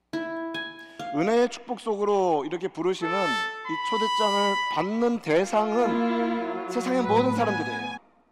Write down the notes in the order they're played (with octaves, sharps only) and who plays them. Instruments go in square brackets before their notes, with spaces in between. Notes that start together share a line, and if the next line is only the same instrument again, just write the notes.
[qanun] E4
G#5
F5
[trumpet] A4
B5
[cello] F4
[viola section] A#3 E4
F#3
[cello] A2 B4
[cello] B3 [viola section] G#5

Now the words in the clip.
은혜의 축복 속으로 이렇게 부르시는 이 초대장을 받는 대상은 세상의 모든 사람들이에요.